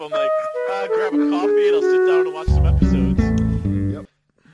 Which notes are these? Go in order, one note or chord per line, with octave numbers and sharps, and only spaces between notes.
D#5
B4
A4
D4
G#4
F#4
C#2 F#2
C2 F#3 G3 C#4
A1 E2 A3
G2